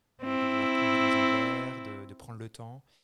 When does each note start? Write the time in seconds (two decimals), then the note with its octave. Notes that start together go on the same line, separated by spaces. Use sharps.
0.24 C4 E4